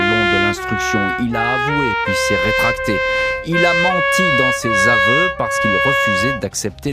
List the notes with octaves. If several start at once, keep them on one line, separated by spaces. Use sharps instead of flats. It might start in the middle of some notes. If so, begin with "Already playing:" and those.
Already playing: F4
F#4
G#4
A#4
C5
C5
C5
C#5
C#5
C#5